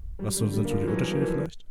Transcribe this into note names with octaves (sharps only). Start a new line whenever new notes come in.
F#3 G3
G3
D3
G3
A#3
F3
E3 F#3
F3
A#3
E3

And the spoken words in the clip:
Was sind so die Unterschiede vielleicht?